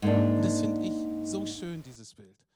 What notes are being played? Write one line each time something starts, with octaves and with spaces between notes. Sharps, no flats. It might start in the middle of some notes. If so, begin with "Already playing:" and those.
G#2 A#3 D4